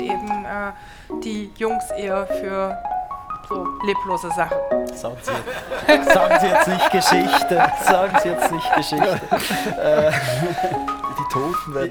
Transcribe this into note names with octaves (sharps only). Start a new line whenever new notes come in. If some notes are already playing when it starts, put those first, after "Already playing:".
Already playing: B3 F#4
G#5
G#5
A#3 D#4 F#4
F#5
D#5
C#5
C#4 F#4 D#5
F5
G#5
F#5
C#6
D#6
C#4 F4 G#4 C#6
C#6
B5
B5
A#5
G#5
C#5
B3 F#4 D#5
C#4 G#4 F5
C#5
D#5
F#5
D#5
F5
F#5
C#4 G#4 F#5
F5
F5
F#5
G#5
F#5
D#5
B3 F#4 D#5
B5
F#5
G#5
G#5
C#4 F#4 F#5
F5
D#5
F5
D#5
F5
F#5
C#4 G#4 G#5
D#6
C#6
B5
C#6
D#6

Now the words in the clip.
eben äh, die Jungs eher für so leblose Sachen. Sagen Sie, sagen Sie jetzt nicht Geschichte. Sagen Sie jetzt nicht Geschichte. Äh, die Toten werden